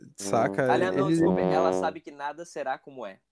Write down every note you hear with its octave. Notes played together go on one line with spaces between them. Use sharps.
G2
F#2
F#2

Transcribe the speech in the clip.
saca? Aliás, não, ele- desculpa. Ela sabe que nada será como é.